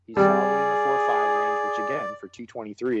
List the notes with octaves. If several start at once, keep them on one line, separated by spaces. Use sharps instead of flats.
G3 G#4 D5